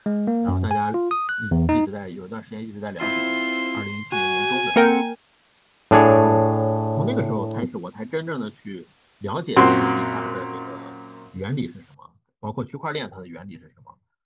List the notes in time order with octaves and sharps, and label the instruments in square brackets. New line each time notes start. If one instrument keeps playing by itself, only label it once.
[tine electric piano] G#3
A#3
F#2
G#5
F4
D#6
F#6
E2
D#4
[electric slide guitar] C4 E4 F4 [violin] C6
[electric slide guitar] F#4 [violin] G#5
[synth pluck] A#3 A#4 G5 [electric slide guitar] C4 A4 F#5
[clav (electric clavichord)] A2 D4 G#4 C#5
[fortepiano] F#2 A#2 C4 F#4 C6